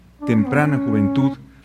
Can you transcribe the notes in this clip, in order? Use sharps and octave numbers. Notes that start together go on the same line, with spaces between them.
D4
C#4
B3
C#4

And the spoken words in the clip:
temprana juventud